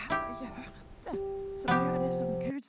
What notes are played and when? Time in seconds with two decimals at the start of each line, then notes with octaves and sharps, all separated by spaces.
0.10 E4 G4
1.13 G4
1.68 C3 F3 B3 G4